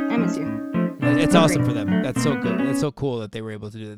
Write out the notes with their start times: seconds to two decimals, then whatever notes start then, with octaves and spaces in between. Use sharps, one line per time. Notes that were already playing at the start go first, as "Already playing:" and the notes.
Already playing: C#4 D#4
0.18 F3 A3
0.46 A2
0.74 F3 A3
1.02 B2 C4 D4
1.31 F#3 A3
1.59 B2
1.88 F#3 A3
2.16 B2 A#3 C4
2.30 B3
2.44 F#3 A3 B3
2.59 B3 C#4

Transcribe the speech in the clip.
MSU. It's awesome for them. That's so good. That's so cool that they were able to do that.